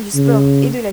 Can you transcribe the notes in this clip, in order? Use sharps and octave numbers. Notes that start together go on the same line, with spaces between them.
C#3